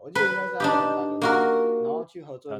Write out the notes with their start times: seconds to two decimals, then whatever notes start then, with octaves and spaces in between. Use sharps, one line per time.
0.15 B4
0.60 D4 D#4 G4
1.22 A#3 F#4 A#4